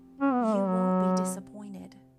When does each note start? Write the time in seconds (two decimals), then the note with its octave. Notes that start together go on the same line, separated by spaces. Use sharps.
0.21 C#4
0.33 B3
0.44 A3
0.55 G3
0.68 F#3